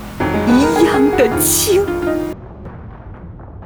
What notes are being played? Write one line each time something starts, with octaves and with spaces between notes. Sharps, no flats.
F2 D#3 F#3
G#3
B3
A#4
G#4
G#4
F#4
F2 D#3 F4
F4
F4
D#4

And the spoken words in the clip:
一样的轻。